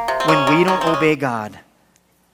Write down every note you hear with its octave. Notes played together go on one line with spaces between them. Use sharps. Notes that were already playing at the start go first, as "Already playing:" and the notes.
Already playing: A#3
C3
C4
D#3 C#4
D#3
D#3 C#4
C4
G#3
C#4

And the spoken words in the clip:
when we don't obey God,